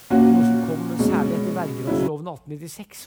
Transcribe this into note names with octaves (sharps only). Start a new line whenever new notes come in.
A#2 A#3 C#4 F#4
B2 G#3 C#4
C#3 F#3 C#4 E4